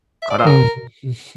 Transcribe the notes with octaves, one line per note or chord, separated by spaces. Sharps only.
E5
D5
C5
A#4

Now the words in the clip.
から、うん